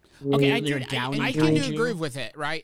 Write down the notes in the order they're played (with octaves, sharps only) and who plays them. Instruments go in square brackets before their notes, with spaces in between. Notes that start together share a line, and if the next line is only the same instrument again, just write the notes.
[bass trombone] C#3
D#3